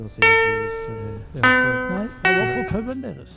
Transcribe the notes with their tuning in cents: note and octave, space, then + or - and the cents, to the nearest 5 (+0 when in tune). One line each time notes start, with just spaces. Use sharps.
A4 +45
B3 +45
F#4 +25